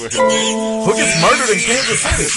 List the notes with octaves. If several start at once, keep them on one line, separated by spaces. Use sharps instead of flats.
A3 A#4 C5 B5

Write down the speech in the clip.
Who gets murdered in Kansas City?